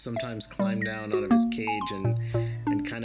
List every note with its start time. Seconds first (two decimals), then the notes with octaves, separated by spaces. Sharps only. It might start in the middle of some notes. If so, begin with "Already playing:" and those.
0.16 E5
0.59 G3
0.82 A#6
1.13 F#4
1.31 A#3
1.67 G#5
1.81 C6
2.04 A#2
2.34 A#2
2.67 D4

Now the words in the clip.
sometimes climb down out of his cage and and kind